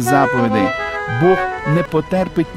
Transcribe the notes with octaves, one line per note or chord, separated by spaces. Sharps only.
F#4
B4
C4
C4
E5
G#4
G#4
G5
C#5
F#4
A4
C#5